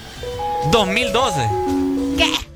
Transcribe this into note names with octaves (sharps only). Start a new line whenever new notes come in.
B4
G#5
B4
B4
E5
C#5
G#5
G#5
F#4
C#4
C#4
B4
D#4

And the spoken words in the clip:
2012. ¿Qué?